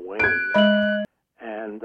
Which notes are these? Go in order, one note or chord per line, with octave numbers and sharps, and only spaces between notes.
F#6 G#6 D7
G#3 D#5 E5 B5 F#7